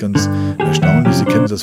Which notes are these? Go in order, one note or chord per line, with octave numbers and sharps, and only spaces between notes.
G2 D3
D#2 A#2 G4 G#4
F2 D#3 E5 F#5
C3 F3 F#3 C#4 G4
C#3 F#3 D4 C5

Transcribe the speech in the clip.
ganz erstaunlich. Sie kennen das